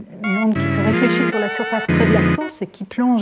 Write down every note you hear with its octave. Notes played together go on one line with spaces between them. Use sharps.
F5 C#6
G2 C#3 E4
F3 G#3 A#3 F4
A4 F#5
F2 D3 F3 G#3 B3 D#4
F#4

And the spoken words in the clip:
une onde qui se réfléchit sur la surface près de la source et qui plonge